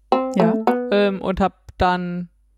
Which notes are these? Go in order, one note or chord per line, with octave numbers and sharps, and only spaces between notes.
C4
A3
B3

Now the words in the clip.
Ja. ähm, und habe dann